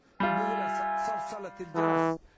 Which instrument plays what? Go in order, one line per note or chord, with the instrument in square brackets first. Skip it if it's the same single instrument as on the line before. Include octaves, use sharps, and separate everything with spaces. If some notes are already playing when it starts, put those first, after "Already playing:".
[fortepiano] G3 F4 [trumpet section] E5 G#5
[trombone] E3 [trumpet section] G#3 B3 A4